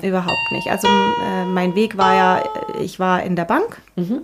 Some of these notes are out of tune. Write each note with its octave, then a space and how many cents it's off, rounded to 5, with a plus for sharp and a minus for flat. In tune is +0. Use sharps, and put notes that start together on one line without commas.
A#5 -15
A#4 +40
A4 -25